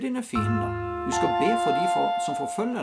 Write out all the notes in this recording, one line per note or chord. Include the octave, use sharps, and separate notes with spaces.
D#2 G#2 G#3 F4 E6
F5 F#5 A5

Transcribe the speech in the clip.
dine fiender. Du skal be for de for, som forfølger